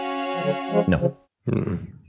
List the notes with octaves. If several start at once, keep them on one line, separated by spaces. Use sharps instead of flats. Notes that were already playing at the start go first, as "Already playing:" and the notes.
Already playing: C#4 F#4 C#5 F5
F3
D3 F#3
F3 G#3
C#3 F3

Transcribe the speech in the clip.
No. mm.